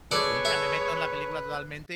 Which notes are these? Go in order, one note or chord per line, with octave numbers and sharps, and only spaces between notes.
G#4 A4 B4 C#5 D5
A4 E5